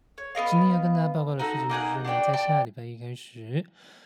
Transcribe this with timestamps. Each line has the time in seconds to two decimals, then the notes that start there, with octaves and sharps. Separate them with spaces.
0.18 C#5
0.35 B3 A#4 D#5 F5
1.39 D#4 F#4 A4
1.70 A#3 D#4 G#4 F#5
2.05 D4 F#4 D5 G5
2.33 D5 G5 A5